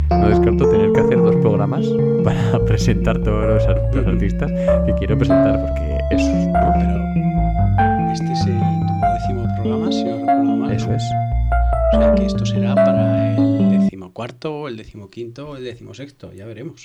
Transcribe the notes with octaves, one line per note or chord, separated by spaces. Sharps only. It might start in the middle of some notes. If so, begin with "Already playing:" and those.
Already playing: D2
F3 F4
D2 F4
F3
A4
A3
C#3 A#4
F3
C#3
C#3
A3
C#3
F3
A2
A1
F3
F3
A1
A2 C#5
A1
A1
F3
F3
F3
C#2 D5
C#2
C#3
C#4 E5
C#2
C#2
C#2
C#4
F3
C#2 F5
F3
F3
E3
A1
G2
A3 G5
E3
E3
G2
E3
G2
A1 F5
G2
G2
A3
C#4
C#4
C#4 F5
A3
A#2
A#2
A#2
A#1
A#1 F5
A#1 E5
A3 D5
G3
A2
G3
C#4 E5
A2
A2
C#4
G3